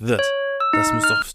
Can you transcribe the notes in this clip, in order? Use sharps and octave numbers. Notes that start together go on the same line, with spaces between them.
C#5
E6
D#4
F6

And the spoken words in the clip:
wird. Das muss doch